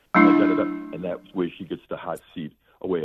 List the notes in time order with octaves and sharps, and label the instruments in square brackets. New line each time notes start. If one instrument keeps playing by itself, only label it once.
[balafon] F#3 A3 D4 E4